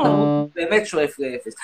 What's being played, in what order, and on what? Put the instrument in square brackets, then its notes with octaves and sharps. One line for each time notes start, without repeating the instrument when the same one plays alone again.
[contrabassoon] D3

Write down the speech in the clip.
שאת תמות באמת שואף לאפס.